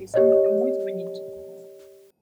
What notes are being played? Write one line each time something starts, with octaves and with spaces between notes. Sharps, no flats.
G4 C#5 D#5